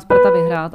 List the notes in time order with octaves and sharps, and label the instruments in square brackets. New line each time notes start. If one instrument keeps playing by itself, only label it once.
[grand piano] B4